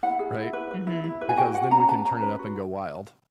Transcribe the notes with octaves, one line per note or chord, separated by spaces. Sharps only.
E4 F#5
G#4
E4
B4
B4
E4
E4
B4
G#5
F#4 G5
F#4 F#5
C#4 A#5
B4 A5
C#4 A#5
B4
F#4